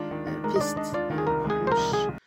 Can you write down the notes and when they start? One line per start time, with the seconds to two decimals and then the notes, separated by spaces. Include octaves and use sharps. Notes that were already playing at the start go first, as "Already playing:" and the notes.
Already playing: D#3 G#3 D4 F4
0.11 D#3
0.26 D#3
0.44 G#3 A#4
0.56 D#5
0.60 D4 D5
0.77 D4 D#5
0.94 F4 D5
1.10 D#3
1.18 G#4
1.27 C2 A#4
1.44 G#3
1.50 G#4
1.60 F3
1.67 C5
1.72 A#4
1.77 C2
1.93 G#4